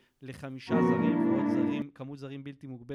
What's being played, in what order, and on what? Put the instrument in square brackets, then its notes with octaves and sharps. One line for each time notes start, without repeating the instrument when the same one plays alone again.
[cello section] A#2 F3 B3 C#4 F#4 A#4
G#2 A#3 D4 E4